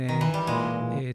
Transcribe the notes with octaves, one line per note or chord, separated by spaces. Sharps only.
D#3
E3
G3
A#2 G#3
A#2
A#2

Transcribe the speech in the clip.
אה, אה,